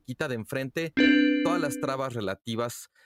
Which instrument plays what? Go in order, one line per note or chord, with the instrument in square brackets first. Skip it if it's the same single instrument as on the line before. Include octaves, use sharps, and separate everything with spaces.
[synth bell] C4 D4 B4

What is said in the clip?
quita de enfrente todas las trabas relativas